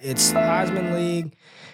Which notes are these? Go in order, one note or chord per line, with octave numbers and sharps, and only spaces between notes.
E2 E3 A3 D4 F4
E5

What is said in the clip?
It's Heisman League.